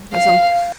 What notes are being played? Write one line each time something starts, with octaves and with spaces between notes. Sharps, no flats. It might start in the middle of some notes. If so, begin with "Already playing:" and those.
F5